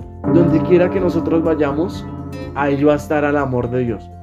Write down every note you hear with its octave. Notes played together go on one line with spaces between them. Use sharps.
G2 C#3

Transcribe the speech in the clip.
donde quiera que nosotros vayamos, ahí va a estar el amor de Dios.